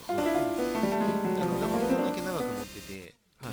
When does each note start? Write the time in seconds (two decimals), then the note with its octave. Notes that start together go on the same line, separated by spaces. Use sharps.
0.09 F4
0.18 D4
0.26 E4
0.35 F4
0.58 B3
0.75 A3
0.83 G3
0.92 A3
1.00 G#3
1.08 G3
1.25 F#3
1.41 F3
1.52 G3
1.62 A3
1.73 A#3
1.81 B3
1.90 C4
1.99 D4
2.39 B3